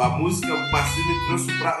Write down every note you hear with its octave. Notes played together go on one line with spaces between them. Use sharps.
G2 D3 E3
C4 F5
C2 F2 C#3
B4
C3 C4
F#4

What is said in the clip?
A música, o Marcinho me trouxe pra.